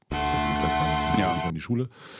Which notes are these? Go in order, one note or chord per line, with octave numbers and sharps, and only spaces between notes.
D2 A3 F#5 C6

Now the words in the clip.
ist jetzt eh gleich Weihnachten, muss Ja. nicht mehr in die Schule.